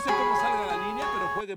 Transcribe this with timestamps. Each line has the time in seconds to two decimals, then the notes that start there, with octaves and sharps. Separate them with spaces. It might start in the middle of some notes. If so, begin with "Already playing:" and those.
Already playing: C#5
0.08 G#4 B5
0.39 G#4
0.70 G#4
1.02 C#5